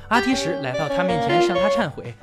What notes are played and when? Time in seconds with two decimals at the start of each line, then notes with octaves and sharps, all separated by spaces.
0.15 G4
0.32 C#4
0.73 D5
0.90 C#4
1.08 A#3
1.29 F4
1.55 C#5